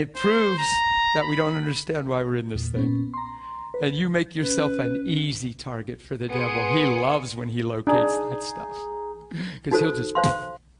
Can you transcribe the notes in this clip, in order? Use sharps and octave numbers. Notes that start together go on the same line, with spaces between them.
C5
A#5
B5
E2 A#2
A#2 B3 C#4
A#5 C6
B4
C#4 B4
B3 G#4 C6 D#6 C#7 D7
D4 D#4 G#4
D#4 F#4 A4 C5
C5 F5 C6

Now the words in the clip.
it proves that we don't understand why we're in this thing. And you make yourself an easy target for the devil. He loves when he locates that stuff. Because he'll just Poof,